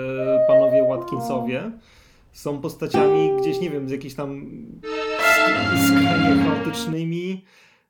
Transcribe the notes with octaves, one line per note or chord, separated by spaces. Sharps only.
D#5
F4
A#3
G4
D#4 A4 E6
E5 F5 A5
F2 G#2 C#4 F5
A#3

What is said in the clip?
panowie Watkinsowie są postaciami gdzieś, nie wiem, z jakichś tam sk skrajnie chaotycznymi,